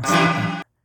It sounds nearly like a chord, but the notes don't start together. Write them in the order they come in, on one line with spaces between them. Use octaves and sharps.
C3 F#2 E3